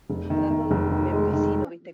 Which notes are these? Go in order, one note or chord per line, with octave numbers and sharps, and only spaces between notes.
F1
D#3
D#3
F1
D#3
G#3
D#3